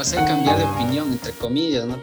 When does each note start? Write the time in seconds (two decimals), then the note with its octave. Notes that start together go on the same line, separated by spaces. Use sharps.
0.17 D#3 F#5
0.46 G2 G#5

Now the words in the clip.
a hacer cambiar de opinión, entre comillas, ¿no?